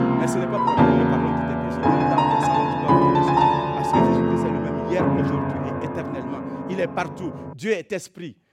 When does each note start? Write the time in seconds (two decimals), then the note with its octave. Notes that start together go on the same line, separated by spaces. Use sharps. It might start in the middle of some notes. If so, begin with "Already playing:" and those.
Already playing: C#2 C3 F3 A#3
0.57 B5
0.67 A#5
0.77 E2 C#3 F#3 A#3 A5
1.83 F1 F2 D3 G#5
2.00 G#5
2.18 A#5
2.31 A5
2.43 G#5
2.54 A5
2.88 D2 C#3 F3 B5
3.02 B5
3.15 A5
3.28 G#5
3.37 A#5
3.41 A5
3.93 E2 C3 F3 A3 A#5
4.99 G1 F2 C#3